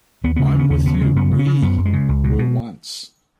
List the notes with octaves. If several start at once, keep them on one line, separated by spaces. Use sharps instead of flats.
D#2 B3
C#3 B3
G#3
C#3 B3
D#2 C#4
D#2 B3
F#3
C#3 G#3
F#2 B3
C#3
C#4
C#3
F#2 B3
F#2
G#3
C#3
C#2
B2
B2